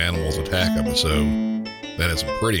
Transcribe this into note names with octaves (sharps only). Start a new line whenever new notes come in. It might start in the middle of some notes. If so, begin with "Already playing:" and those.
G2
A3
B3
A2
A4
D4
A2
C5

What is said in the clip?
Animals Attack episode that has some pretty